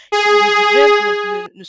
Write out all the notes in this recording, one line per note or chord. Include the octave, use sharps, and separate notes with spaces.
G#4